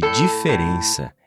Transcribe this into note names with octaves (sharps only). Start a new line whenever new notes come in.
A2 A4
A2